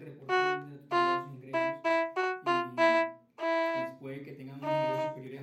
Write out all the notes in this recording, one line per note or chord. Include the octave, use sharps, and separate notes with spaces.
F#4
F4
E4
E4
F#4
F4
E4
E4
D#4